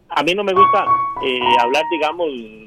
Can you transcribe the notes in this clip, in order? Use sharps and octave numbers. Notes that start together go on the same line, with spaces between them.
C#6
C#6
B5
B5
A#5